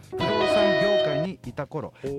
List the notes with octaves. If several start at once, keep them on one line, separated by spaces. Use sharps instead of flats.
F#4
E4 B4
F#4 D#5
E4